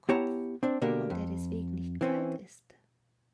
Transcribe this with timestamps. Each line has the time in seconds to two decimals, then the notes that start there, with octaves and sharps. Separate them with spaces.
0.09 B3 E4 G4 C#5 A5 A#5
0.63 C4 D4
0.81 B2 D3 A#3 G4 A#4
1.10 F2
2.01 E3 C4 C#4